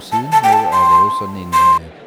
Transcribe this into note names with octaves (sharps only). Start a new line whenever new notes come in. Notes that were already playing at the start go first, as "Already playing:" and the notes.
A5
A5
G5
A5
C6
C6